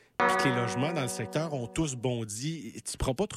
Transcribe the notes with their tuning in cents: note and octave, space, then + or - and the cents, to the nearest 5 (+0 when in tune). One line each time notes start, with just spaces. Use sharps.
F#3 +20 B3 -30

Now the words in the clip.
puis que les logements dans le secteur ont tous bondi, tu ne pourras pas te